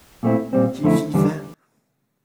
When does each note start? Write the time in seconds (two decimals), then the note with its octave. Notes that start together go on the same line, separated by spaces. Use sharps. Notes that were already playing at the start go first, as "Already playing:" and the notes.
0.23 A#2 A3 C4 E4
0.53 A#2 G3 C4
0.83 F2 D3 A3 E4
1.14 E2 D3 G3 D4